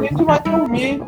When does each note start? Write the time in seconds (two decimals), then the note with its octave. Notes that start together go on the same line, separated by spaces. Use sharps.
0.11 D3
0.28 E3
0.45 G3 E4